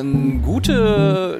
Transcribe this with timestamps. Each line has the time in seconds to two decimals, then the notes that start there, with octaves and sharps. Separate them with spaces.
0.13 D3 B3 C#4
0.34 C#2
0.50 F#2
0.64 E1 C#3 G3
0.96 D#3 C#4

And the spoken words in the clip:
eine gute,